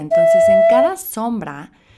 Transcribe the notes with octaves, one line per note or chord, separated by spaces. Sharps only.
E5